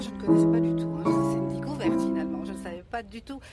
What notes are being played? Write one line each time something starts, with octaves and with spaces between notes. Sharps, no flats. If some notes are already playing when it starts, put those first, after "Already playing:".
Already playing: G3 C4
E3 G#3 C#4 E4
C#3 G3 C#4 E4 C#6
G3 C4 E4